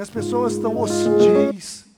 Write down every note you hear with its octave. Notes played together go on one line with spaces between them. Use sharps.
G#2 F4
G#3
G#2 D#4
F4
G#3 G#4
G#3 G#4
C#4 C#5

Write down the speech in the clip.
as pessoas estão hostis